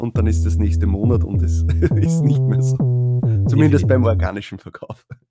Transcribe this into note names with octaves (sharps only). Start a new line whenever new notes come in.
E2
F#2
E2
E2
G2
E3
D3
C3
B2
A2
G2
A2
G2
F#2
G2
F#2
E2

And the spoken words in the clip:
Und dann ist das nächste Monat und es ist nicht mehr so. Zumindest definitiv. beim organischen Verkauf.